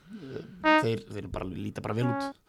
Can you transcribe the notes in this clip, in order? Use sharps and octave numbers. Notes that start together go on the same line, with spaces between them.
D#4
C#4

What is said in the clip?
Uh, Þeir, þeir bara líta bara vel út.